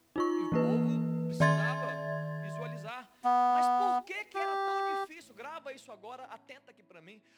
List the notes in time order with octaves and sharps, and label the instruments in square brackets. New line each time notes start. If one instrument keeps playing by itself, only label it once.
[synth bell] D#4 F4 C#6
E3 A#3 B4
D#3 D5 E5 C6 G#6 A6
[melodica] B3
G4